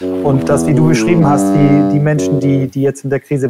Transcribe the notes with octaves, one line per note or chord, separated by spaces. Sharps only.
F#2
E2
E2
B2
A2
G2
F#2
F#2